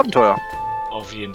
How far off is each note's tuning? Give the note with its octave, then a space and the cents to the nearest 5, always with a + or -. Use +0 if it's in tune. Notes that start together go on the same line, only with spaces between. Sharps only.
A5 -15